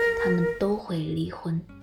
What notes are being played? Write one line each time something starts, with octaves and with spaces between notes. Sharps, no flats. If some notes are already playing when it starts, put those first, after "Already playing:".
Already playing: A#4